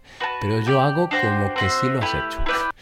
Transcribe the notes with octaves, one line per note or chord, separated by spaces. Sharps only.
F#4 B4 E5 A5
G4 D5 G5
D4 F#4 C5 G5
C4 F#4 C5 E5
A3 E4 G4 B4
E4 B4 D5 G5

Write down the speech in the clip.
pero yo hago como que sí lo has hecho.